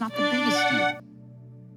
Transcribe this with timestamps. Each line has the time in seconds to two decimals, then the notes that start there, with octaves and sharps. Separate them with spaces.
0.15 D4 D5
0.56 F#5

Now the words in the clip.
not the biggest deal.